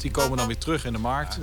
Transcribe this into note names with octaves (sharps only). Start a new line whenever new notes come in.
A#3
B3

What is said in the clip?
Die komen dan weer terug in de markt.